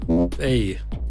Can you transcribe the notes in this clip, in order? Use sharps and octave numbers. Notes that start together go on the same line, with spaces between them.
E2
F2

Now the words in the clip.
ei,